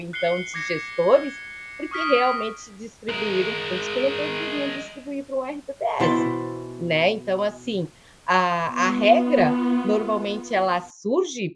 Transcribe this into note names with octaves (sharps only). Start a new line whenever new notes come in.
F#6 C7 C#7 G7
D6 G#6 A#6 C#7
C#6 D#6 F6 B6 D7
G#3 A#4
B2 E3 E4 C5 A5 C6
B3 F4